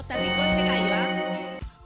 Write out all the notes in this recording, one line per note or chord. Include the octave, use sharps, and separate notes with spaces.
F3 F#3 C4 D#4 D#5 F#6 C#7